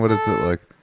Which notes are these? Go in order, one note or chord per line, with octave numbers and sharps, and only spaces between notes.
A4